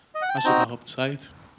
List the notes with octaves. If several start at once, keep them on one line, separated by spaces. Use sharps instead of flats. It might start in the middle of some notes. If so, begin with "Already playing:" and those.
D#5
F#5
G5
A5
C4 D#4 F#4 G5 A#5